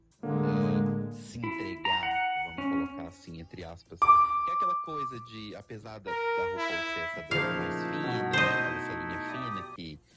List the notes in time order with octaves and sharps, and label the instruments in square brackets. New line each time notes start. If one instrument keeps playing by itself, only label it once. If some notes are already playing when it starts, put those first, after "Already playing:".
[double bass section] A2 G#3 [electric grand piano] D3 A#3
[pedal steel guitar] E4
A#5
F#5
C#4
[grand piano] D6
[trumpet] A#4
E4
[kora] A#2 C#3 F3 [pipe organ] A3 D#4 E4 [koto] F5
[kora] B2 F#3
[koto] C5 D#5
[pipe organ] G4 D5 D#6